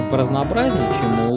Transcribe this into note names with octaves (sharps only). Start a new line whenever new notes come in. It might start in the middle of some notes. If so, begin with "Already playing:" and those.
Already playing: G2 D#4
G2
B2
C2
D#3 E4
F#2 F#4
G4
C#3 G4
F#4
C#3
G4